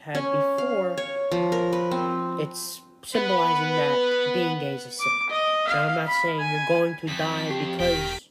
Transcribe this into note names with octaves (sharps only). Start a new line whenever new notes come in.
C#4
F5
C#5
F3
A#4
B4
C4
B3 B4
D6
D#5
F5
B5
G#5
F2 B6
G4
E1 A#4 G5 B6 D7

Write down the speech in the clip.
had before, it's symbolizing that being gay is a sin. Now, I'm not saying you're going to die because